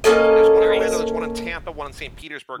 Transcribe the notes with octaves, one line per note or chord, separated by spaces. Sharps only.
A#3 C#4 A4 D#5